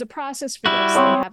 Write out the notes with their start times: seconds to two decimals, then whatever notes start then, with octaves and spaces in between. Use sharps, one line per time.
0.66 G3 E4 F#4
0.95 C4 C#5 D#6